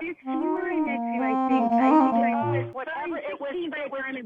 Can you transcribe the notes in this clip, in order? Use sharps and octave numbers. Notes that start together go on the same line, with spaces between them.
C4
D#4
F4
D#4
A#3
C4
C4
A#3
A#3
C4
D#4
C4
A#3
A#2